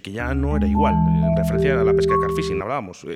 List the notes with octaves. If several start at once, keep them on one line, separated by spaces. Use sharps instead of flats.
D2
G#3
A5
E3
E5
G4
G4
C#6
G4